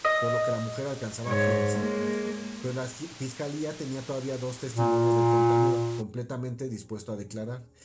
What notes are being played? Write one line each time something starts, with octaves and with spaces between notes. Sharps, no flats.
D#5
G#2 C#5
G#3 A#3
A#2